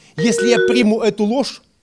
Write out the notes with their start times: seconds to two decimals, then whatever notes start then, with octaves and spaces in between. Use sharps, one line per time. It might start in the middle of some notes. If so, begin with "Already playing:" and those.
0.18 A#4
0.38 F#4
0.57 F#4